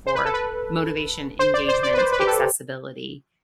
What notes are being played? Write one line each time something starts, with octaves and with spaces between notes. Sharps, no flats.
C5
B4
A4
B4
C5
D5
C5
D5
B4
C5
B4
G4
A4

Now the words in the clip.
for motivation, engagement, accessibility,